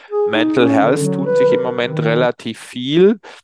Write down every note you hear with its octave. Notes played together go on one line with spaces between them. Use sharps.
G#4
D#4
C#4
D3
F#3
B4
A#4
D#3